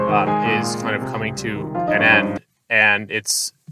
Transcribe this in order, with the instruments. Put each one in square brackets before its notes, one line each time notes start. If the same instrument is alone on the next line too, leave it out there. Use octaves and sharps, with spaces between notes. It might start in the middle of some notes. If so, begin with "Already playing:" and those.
Already playing: [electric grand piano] F2 C3 G#3 [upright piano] C5 C6 C#6
[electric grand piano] D#3
[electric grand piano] G#3 [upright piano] G#4 G#5
[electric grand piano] A#2
F4
C4
C3
C#2
G3
D#3
[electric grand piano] F3 [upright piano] F4 F5
[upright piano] D#4 D#5
[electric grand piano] G2
[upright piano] C#4 C#5
[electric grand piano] G2 [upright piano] C5